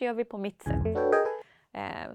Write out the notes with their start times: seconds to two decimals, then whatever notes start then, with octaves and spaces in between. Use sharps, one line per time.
0.66 C2 F2 G#2 C#3 E3 G#5
0.81 F2 A3
0.95 D4 F#4 A4 B4 C#5 G5
1.12 G#4 A#4 D#5 G5 G#5 A#5
1.25 A4 B4 G#5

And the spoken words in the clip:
gör vi på mitt sätt. Eh,